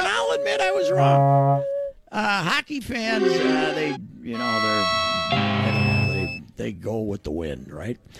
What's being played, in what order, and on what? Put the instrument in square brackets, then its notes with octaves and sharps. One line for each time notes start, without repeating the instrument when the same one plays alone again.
[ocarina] C#5
[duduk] C#3
[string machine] C4 F#4 G4 G6
G#5
[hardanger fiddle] E5 [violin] C#6
[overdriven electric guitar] G#2 F5 [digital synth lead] C3
[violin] E7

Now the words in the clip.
and I'll admit I was wrong. Uh, hockey fans, uh, they you know they're I don't know they they go with the wind, right?